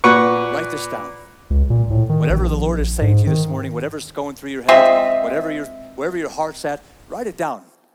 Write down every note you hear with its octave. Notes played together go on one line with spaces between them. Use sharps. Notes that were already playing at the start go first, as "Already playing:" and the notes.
A#2 B4 F#5 C#6
C#2
A#2
A2
D#3
A#1
G#2
D#3
G#3 C4 F4 E5